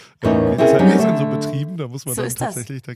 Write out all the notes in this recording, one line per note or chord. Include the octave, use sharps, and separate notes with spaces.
E2 A2 C#4 D#4 A#4
C4 C#4 E4 G#4 A#4
F#3 G3 C4 C#4 D#4
D3 A3